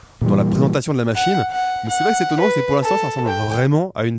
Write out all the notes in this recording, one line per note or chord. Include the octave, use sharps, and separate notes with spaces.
A#2 E3 G3
F#5
F#5
F#5
B4
A4
G5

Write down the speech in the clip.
dans la présentation de la machine, mais c'est vrai que c'est étonnant, c'est que pour l'instant ça ressemble vraiment à une